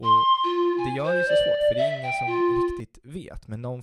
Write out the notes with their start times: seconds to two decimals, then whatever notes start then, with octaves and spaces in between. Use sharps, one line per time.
0.03 C6
0.44 F4
0.78 G#5
1.03 C5
1.28 D5
1.77 E5
2.03 G5
2.27 F4